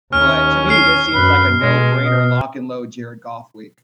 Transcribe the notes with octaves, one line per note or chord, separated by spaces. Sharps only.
D#2 C#4 F6
F6 C7
F#2 B4
B2 G#3
B2 D#5